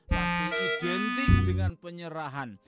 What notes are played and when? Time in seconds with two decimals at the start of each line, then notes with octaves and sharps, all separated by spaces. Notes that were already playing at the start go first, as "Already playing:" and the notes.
0.11 F3 D4
0.51 A#4 E5
0.81 B3
1.28 F#2 F4